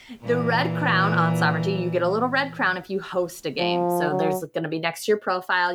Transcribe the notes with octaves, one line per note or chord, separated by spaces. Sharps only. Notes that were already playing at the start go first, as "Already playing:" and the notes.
A#2 E3
F3
F#3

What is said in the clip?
The red crown on Sovranti, you get a little red crown if you host a game. So there's going to be next to your profile.